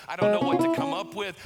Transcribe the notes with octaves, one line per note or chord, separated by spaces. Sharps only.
G#3
C#4
F4
E4
C#4